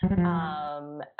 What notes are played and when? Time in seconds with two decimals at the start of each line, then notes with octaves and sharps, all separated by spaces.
0.03 F#3
0.10 G3
0.18 F3